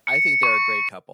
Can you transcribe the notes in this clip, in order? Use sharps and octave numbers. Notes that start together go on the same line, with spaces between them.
C#7
C#6